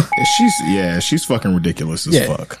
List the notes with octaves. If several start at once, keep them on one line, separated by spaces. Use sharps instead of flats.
G#5 C#7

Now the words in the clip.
she's yeah, she's fucking ridiculous as yeah, fuck.